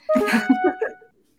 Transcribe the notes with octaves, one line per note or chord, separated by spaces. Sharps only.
D#5
G#4
F#5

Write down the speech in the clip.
Euh.